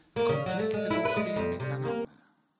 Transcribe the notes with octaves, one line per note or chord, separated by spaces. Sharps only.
A#3
C#3
F#3
A3
G#3
E4
B4
G#3
F2
C3
A#3